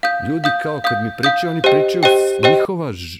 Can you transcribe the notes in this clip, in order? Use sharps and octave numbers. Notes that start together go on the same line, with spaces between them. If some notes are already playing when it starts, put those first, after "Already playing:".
F5 D#6 G6
F5 D#6 G6
F5 D#6 G6
F5 D#6 G6
G4 C5 D#5 G5
G4 C5 D#5 G5
G4 C5 D#5 G5